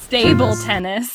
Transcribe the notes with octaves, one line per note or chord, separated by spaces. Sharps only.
G2 F4
A2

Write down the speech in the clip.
Stable tennis.